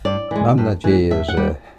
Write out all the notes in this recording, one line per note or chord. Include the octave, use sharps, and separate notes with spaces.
G2 D5
E3 G#3
G2
E3 G#3
G2 E5
F#5
G3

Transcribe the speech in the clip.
Mam nadzieję, że